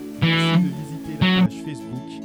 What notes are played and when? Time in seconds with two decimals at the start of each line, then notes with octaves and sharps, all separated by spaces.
0.23 E3
1.22 F#3